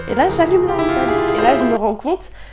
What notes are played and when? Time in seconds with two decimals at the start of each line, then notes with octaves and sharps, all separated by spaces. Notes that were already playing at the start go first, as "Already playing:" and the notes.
Already playing: E2 C5
0.10 A#4
0.23 A#4
0.29 C#2 C3 E3 G#4
0.49 G#4
0.68 G4
0.79 E4
0.89 F4
0.99 G4
1.09 G#4
1.18 F4
1.28 G#4
1.38 C5
1.48 E5
1.61 C5